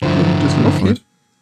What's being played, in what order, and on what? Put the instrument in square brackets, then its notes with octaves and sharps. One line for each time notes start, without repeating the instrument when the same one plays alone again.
[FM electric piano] G2 F3 C5 [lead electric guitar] D3 E4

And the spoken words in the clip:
Ja, der ist Okay. verified.